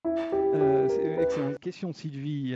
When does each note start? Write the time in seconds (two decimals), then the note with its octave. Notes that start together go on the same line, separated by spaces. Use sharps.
0.05 E4
0.32 G4
0.61 G4
0.89 A#4
1.17 B4